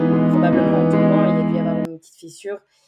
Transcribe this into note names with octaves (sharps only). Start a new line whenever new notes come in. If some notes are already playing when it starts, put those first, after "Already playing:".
Already playing: E3 G#3 B3 D#4
G#3
D#4
E3
B3
G#3
D#4